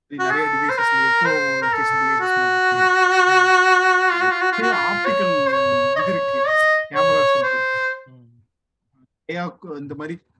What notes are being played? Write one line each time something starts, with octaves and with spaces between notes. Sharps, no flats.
F#4
A4
C5
A#4
C5
A#4
A4
F#4
F4
F#4
F4
F#4
F4
F#4
F4
C#5
C5
C#5
D#5
C#5
D#5
C#5
C5